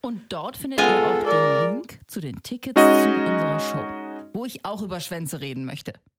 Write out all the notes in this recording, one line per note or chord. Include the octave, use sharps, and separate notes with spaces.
G#3 B3 F4 A4 G#5
A#4 D5
G#3 C#4 D#4 F#4 D#5